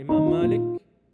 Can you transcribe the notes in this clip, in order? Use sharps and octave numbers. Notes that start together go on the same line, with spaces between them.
D#4
D#3
F4
A#2 F4